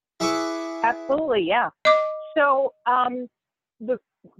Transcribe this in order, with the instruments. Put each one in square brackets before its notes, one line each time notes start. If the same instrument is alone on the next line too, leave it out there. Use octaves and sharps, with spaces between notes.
[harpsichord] E4 G#4 B4 E5 C#6 D6
[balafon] D#5 D6